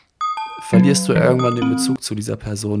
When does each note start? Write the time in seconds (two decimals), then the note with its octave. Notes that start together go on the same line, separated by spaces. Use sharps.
0.21 D#6
0.37 A5
0.73 F#3
1.16 E3
1.39 D#6
1.62 C4